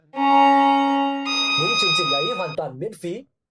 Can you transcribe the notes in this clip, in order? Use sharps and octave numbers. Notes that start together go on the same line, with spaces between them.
C#4 A#5
D#6